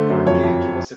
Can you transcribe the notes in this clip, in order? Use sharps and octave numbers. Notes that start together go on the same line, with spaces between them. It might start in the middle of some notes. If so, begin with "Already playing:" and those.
Already playing: D3 A3 C5
F#2
F2 C#5
F2